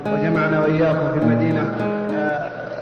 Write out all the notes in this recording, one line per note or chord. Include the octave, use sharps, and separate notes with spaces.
G#3
D#4
D#4
D#4
A#2
G#3
G#3
D#4